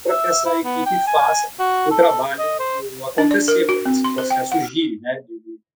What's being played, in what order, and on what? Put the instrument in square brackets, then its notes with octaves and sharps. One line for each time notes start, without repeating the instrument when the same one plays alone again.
[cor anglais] E5
E4
B3
G5
G#5
F#4
A4
D#5
C5
[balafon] D4
D5
A#4
F#4
C4
C6
C5
G5
F#5